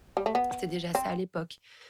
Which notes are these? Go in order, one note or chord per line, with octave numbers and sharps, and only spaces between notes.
G3
A3
B3
C4